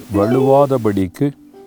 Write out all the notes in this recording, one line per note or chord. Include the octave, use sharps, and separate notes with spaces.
D#4
E5
F#4
G#4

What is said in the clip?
வலுவாதபடிக்கு